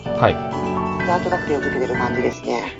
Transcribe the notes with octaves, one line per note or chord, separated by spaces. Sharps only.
F#1 D5 F#5
E5 G5
F#2 D3 G5 B5
A5 C#6
F#1 G6 B6
F#6 A6
F#2 D3
F#6 A6
F#1 G6 B6
B6